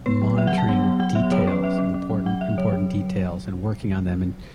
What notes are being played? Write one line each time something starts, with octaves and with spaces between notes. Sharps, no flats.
B3 B4
F#3
F#3 E5
F#5
F#3
A5
B3 F#5
F#3
F#3 F#5
B3 E5
F#3 C#5
C#4 B4
F#3 E5
C#4
C#4
F#3
F#3 F#5
F#3 E5
F#3 C#5
F#3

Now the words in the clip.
monitoring details, important, important details, and working on them and